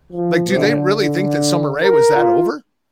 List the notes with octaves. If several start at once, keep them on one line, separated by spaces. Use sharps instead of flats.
F3
D3
D3
A#4
F4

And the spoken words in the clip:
Like, do they really think that Summer Rae was that over?